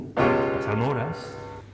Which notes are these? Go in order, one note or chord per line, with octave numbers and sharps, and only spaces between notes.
C#2 B2 G#3 F4 G4 C#5